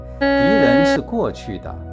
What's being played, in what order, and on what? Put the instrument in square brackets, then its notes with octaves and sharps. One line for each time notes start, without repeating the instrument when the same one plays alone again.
[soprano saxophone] C#4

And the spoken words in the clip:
敌人是过去的，